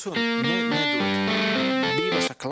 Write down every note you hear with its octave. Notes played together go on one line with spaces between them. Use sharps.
A#3
A#3
D4
G3
A3
C4
A4
C4